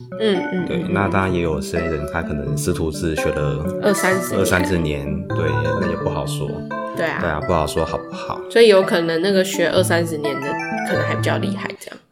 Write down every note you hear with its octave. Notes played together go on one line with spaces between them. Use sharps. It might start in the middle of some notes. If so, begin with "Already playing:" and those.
Already playing: B2
F#3
D4 F#5
C3
F#3
E4
C3
G3
F#3 E5
F#3
A3
D3
D3
G3
C4 C5
D3
F#3
E4 D5
E5
D5
B2
F#3
D4
D3
G3
A2 C5
B4
A2
C5
G3
D5
D3
D3
A3
E4 C5
C3
F#3
C3 E5
C3
D5
E3
F#3
F#3
A3
D5
E3 E5
E3
G3
D4
A2
E3
E4 E5
A5
E3
G5
A3
F#5
C5
A2 D5
A2
G3